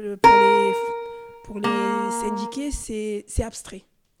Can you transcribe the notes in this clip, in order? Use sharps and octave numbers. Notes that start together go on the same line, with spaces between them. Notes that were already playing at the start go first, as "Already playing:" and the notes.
A#4
A#3